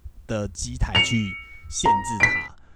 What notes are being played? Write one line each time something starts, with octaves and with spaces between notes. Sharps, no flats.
C#7 F7
A#5
B6 D7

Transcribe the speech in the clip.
的机台去限制它。